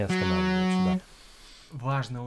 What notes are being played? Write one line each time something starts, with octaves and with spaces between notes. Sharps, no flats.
F#3